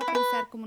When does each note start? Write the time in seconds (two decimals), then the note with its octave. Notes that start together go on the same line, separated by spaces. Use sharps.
0.01 B4
0.08 E4
0.15 B4